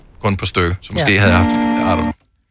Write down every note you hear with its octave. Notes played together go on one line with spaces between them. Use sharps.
A#3 D4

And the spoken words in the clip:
Kun på stykker. Så måske Ja. havde jeg haft I don't know.